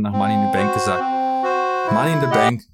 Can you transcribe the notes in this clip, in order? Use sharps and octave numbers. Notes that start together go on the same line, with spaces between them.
C4
F#4 C5
C4
F#4 C5
E4
G4 D#5 F#5